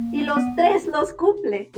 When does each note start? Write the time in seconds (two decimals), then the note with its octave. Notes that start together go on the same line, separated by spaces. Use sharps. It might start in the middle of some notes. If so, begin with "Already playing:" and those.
Already playing: A#3
0.37 B3